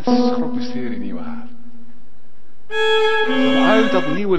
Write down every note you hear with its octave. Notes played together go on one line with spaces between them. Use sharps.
A#3 B3
A4 G#5
C4 C#5